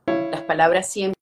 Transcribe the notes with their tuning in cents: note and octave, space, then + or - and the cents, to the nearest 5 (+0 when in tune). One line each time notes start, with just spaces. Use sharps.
E4 +10 C#5 +0 F5 -15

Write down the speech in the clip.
Las palabras siempre